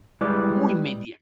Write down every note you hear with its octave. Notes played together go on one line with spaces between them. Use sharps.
G3 G#3 E4 B4 D5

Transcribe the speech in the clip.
muy media,